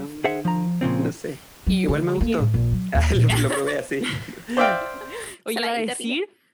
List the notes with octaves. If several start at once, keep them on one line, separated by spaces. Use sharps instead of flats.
G#4 C5 E5 F#5
F3 A#5
A#2 C#3 F3 C4
F#3
D3
A#3
A2
A#1
F#3
D#2
A#2
A#1
C5 D5 E5 F5 G5